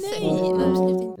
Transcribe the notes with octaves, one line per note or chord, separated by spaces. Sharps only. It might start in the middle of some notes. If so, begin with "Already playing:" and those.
G#2 D#3 F#3
F2 C#3